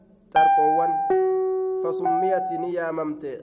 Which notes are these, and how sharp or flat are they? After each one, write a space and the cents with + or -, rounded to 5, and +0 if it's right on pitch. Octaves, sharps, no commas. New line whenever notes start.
G5 +15
F#4 +30
F#5 +20